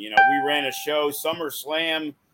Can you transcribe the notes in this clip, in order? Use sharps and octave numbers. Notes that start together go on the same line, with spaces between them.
G5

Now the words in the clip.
You know, we ran a show SummerSlam